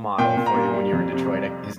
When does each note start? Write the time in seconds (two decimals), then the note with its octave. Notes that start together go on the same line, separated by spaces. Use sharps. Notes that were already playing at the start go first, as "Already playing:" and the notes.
0.18 A#2 G5
0.37 A#2
0.46 A#5
0.56 A#3
0.74 G3
0.93 F2
1.12 C3
1.30 G3